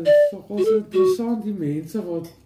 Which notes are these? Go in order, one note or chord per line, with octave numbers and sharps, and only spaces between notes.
D5
F#4
A4
F#4